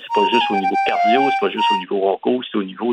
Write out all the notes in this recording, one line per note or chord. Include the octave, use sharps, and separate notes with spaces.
A#5
A#5
G#5
G5
G5
G5
F5
G5
A#5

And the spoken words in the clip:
C'est pas juste au niveau cardio, c'est pas juste au niveau onco, c'est au niveau